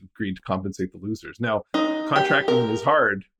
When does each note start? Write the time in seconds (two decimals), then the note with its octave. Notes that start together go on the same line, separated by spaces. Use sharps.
1.74 D#4
2.16 G4
2.48 A#4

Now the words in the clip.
agreed to compensate the losers. Now, contracting is hard.